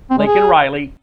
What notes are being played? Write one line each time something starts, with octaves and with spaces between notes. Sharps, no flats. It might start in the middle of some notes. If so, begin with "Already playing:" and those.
C4
G#3
G#4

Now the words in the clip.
Laken Riley,